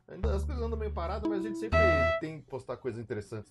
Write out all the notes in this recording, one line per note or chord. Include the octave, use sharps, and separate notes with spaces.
D2
E4
E2 E5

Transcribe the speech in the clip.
Ainda as coisas andam meio paradas, mas a gente sempre tem que postar coisas interessantes